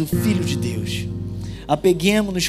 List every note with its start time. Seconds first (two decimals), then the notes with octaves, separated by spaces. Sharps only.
0.13 G2 A#2 F3